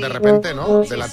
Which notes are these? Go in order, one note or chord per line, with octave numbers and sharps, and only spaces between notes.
G#3
G#3